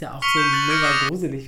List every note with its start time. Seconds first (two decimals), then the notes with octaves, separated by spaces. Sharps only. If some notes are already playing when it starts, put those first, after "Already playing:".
0.22 C#6 F6 B6 C#7 F7 G7
0.35 C#6 G6 E7
0.52 F#6 A6 F#7
0.69 D6 F6 G#6 A#6 C#7 D7
0.82 D6 D#6 F#6 A#6 C7 E7
0.93 F7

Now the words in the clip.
ja auch so mega gruselig,